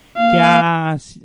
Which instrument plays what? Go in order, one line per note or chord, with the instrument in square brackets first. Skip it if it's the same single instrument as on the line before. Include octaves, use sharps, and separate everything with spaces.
[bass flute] A#3 [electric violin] F5